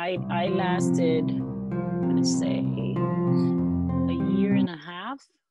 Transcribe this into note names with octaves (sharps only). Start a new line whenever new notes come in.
C2
F3
C3
C2
C2
F3
C3
C2
C2
F3
C3
F2
C4
G3
C3